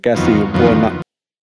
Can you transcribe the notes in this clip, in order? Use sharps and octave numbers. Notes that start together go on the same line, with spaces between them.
F2 D#3 F#3 B3 F4
F2 D#3 F#3 B3 F4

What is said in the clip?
käsiin vuonna